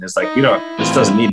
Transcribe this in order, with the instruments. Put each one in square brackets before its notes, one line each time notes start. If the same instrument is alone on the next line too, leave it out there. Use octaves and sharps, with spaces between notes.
[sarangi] D#4
E4
[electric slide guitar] A2 E3 G3 C4 F4